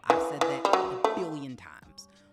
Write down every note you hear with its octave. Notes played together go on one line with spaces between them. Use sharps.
E3
E3
G3
F#3
A3